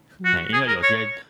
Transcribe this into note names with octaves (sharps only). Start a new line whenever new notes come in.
F#4
G#4
A#4
C#5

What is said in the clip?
嗯，因为有些